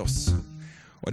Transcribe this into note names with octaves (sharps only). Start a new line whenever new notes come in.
C3
D3
F2
D#3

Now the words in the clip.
oss. Og